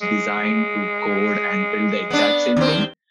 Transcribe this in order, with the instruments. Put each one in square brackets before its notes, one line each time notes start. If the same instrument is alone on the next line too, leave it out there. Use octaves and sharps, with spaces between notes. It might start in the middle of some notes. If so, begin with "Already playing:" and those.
[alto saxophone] G#3
[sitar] B3 D4
D#2 C4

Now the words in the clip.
design to code and build the exact same thing